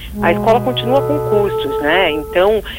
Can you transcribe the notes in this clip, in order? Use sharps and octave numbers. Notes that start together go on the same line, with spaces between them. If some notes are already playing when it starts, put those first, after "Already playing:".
B2 G#3
A4